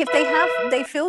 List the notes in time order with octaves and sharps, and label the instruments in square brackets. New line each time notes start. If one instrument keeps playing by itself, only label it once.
[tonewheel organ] B4 E5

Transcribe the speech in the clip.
if they have, they feel